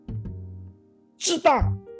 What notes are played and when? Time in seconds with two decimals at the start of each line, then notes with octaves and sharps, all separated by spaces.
0.08 A2
0.25 F#2
1.61 G2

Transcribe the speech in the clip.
自大